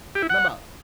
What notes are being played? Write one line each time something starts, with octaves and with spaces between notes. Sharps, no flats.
G4
E4
F#5